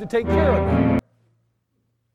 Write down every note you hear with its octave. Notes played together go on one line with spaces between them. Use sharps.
E2 G3
F2 A#2 C#3 A3